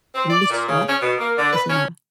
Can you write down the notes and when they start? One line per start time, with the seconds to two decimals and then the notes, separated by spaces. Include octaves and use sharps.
0.15 C4
0.30 D5
0.50 A#2
0.68 C#3
0.88 C#4
1.00 B2
1.18 A#3
1.37 D3
1.52 B4
1.69 C#4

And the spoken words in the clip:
och lyssnar på sina